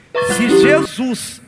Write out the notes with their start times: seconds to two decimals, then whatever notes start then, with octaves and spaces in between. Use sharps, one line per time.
0.15 B4 E5 A#5 C#6 D6 A6
0.29 F#3 G3 F#5 F#6 G7
0.49 C#4 E4 G4
0.63 D3 C#6 D#6 F#6